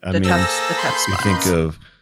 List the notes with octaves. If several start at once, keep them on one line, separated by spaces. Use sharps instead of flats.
A#3 G#4 A4 C5 E6 A#6
B5 C6 G6
A#3 C#4 B4 D#5